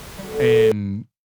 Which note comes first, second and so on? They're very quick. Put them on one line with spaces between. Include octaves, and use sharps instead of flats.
G3 F#4 A4 B3